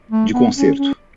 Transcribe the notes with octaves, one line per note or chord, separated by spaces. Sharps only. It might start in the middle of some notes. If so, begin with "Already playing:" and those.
A3
B3
C#4
C#4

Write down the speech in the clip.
de concerto.